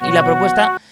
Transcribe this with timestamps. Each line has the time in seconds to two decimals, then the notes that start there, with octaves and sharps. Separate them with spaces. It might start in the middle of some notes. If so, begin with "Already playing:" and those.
Already playing: B2 F#3 B3 F#4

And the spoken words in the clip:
Y la propuesta